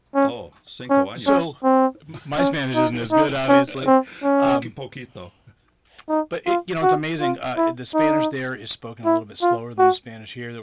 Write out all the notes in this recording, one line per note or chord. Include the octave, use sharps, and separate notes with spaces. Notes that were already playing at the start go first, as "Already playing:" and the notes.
C#4
C#4
C#4
C4
C#4
D#4
D#4
C#4
C4
C#4
D#4
F4
F#4
F4
E4
D#4
E4
F4
F#4